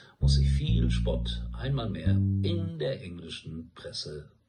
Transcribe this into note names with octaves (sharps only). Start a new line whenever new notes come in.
C#2
A#1
G2